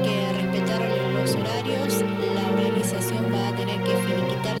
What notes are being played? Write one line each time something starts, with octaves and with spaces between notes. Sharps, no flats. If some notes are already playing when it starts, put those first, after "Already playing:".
Already playing: C3 F#3 C5
A#4
A2 G3 A4
A#4
A#4
A#2 F#3 A#4
A#4
C5
C3 F#3 A#4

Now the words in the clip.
que respetar los horarios, la organización va a tener que finiquitar